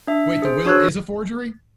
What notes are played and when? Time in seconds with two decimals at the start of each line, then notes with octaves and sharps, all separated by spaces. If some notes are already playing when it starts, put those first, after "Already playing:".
0.07 D4 E5
0.42 G#4 C5
0.65 D4 F#4 C#5 E6 F#6